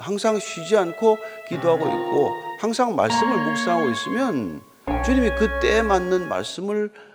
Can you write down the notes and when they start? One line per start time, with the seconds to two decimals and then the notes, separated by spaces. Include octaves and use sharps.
0.25 E5
1.52 C3 C4 C#4
1.80 D#3 F3 C4 A#5
3.10 A#3 C#5 A#5 C6
4.87 B1 C#4 D4 C#5 G5 G#5